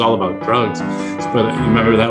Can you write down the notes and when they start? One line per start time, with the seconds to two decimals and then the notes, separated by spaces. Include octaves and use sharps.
0.02 G2
0.22 D4
0.41 E3
0.61 B3
0.80 G2
0.99 D4
1.18 E3
1.38 B3
1.57 D2
1.77 A3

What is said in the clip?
all about drugs. But you remember that